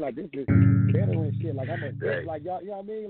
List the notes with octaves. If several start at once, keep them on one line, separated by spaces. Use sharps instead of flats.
F#2 A2 C#3